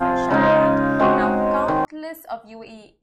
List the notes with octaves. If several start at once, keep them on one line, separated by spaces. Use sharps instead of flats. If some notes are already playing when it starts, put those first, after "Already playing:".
Already playing: C3 F3 C4 F4 G#4
C#3 G#3 D#4
G#3 C4 F#4
D#3